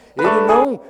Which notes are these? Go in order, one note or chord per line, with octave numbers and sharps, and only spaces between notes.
B4
A3 D4 A4
G#4